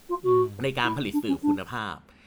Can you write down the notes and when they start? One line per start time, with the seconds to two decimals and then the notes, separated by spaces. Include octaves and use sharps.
0.09 F4
0.23 F#4
0.83 E4
1.12 D4
1.27 C#4
1.42 D4